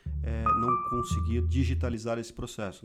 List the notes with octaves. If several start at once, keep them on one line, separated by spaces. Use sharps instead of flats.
D2
D#6
D6
E2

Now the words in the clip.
é, não conseguir digitalizar esse processo.